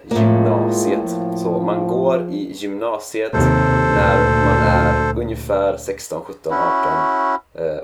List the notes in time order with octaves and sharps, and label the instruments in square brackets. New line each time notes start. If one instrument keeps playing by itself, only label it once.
[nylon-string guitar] A2 A#3 [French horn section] G#3 F4
[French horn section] F3
[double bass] D#2 C3 [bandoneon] A4 C5
[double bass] D2 A#2
[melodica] C#4 E4 F#4